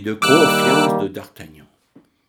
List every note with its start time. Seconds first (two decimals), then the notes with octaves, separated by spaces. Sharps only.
0.22 D#3 G3 A#3 D6 E6 F#6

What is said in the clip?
de confiance de D'Artagnan.